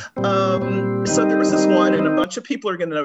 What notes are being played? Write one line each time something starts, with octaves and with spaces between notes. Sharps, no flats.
A#2 G3 C4
A#2 G3 C4
D#3 G3 C4 D#4
D#3 G3 C4 D#4
D#3 C4 D#4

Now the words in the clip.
Um, so there was this one, and a bunch of people are going to know